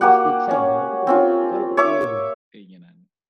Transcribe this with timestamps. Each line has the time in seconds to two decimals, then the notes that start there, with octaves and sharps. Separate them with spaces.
0.01 A#3 F#4 G4 F#5
0.51 C#4
1.07 C4 C#4 F4
1.77 C#5 E5 C#6 D6